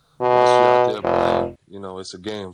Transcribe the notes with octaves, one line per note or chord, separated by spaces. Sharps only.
B2
F1